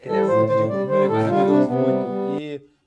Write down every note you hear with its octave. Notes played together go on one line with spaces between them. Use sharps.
G3 A4
A2 C5
A2 C5
G3 D5
G3 C5
A2 A4
G3 F4
C3 D4
C3 B3
G3
G3